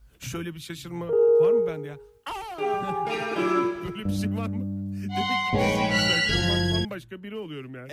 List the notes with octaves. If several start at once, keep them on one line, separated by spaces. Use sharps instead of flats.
G#4 A#4
G4 G#4 G5
G#5
A3 G4
F#3 E4 F4
G2
F#5 C6
A#1 G#2 G#3 B4 C#5 G5
F6 F#6 B6
F#1 F3 G#6